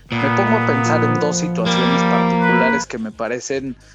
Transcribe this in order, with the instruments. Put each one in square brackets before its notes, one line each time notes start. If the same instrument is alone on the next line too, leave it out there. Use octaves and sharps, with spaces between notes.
[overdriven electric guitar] A#2 [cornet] B3
[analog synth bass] F3
[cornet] G3 [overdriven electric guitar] A#3
[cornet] B4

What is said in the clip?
me pongo a pensar en dos situaciones particulares que me parecen